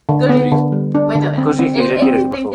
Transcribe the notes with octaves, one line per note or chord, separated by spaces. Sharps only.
D3
B3
D3
G3
D4
D3
C4
C4
C5
C4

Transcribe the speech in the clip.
Corrijo. Bueno, verá, Corrige y el retírese, por favor.